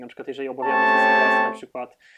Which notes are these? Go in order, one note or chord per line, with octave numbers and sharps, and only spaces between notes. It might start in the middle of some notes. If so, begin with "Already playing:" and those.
A3 C4 C#4 G4 C#5 A5